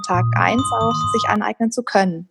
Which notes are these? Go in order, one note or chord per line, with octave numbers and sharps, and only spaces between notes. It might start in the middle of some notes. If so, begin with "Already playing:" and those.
Already playing: D#6
A#2
G#3 C4
C6
G#2 D#6
D#3 A#3 D#6
C6
G#2 D#6